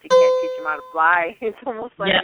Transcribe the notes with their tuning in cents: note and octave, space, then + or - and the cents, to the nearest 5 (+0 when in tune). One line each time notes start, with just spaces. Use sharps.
C5 -40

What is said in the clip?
You can't teach them how to fly. It's almost like yeah.